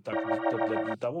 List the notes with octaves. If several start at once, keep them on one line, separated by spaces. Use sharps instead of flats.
E4 C#5 D5 F5 G5 A#5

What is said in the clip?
так для, для, для того